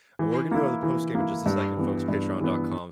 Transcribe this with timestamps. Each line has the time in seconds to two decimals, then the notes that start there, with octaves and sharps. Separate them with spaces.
0.19 E3
0.51 A#3 E4
0.83 E3
1.15 A#3 E4
1.46 G2
1.77 E3 B3
2.08 G2
2.41 E3 B3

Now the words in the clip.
And we're going to go to the post game in just a second, folks. Patreon.com